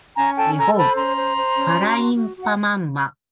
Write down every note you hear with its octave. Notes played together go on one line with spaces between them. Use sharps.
C#4 G#5 A#5
A4 G5 A5
A4 G#5 A#5
C5 A5 B5
C#4 A#5 C6
C5
C5
C#4
F#4
F#4
F#4
F#4
F#5